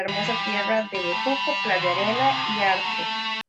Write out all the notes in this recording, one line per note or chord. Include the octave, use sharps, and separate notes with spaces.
E3
G3
G3
A3
G3
E3
C3
B2
C3
D3
G3
F#3
A3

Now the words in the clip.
hermosa tierra de Bejuco, Playa Arena y Arte.